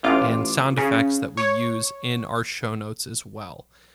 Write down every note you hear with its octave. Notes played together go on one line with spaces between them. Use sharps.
A1 F4 D6
C#3
C#5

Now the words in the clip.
and sound effects that we use in our show notes as well.